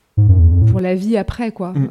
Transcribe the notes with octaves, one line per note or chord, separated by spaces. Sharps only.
G#2
F#2
E2
F2
A2